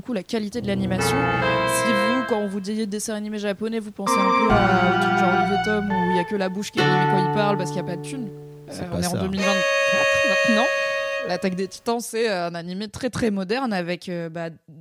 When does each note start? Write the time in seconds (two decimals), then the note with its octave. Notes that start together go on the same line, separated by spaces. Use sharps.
0.53 C2 F2 B2
0.97 A#2 C#3 A4
1.41 A#3 E4 C5
4.07 A#3 C4 D6
4.50 A#1 G3 F4 F#5
5.90 A4
6.77 D3 D4 F#4 A4
9.38 C#5 D#5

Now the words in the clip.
coup la qualité de l'animation. Si vous, quand on vous dit dessin animé japonais, vous pensez un peu à, au truc genre Olivier Tom où il y a que la bouche qui est animée quand il parle parce qu'il y a pas de thunes. C'est Euh, on est ça. en 2024 maintenant. L'attaque des Titans, c'est un animé très très moderne avec euh, bah,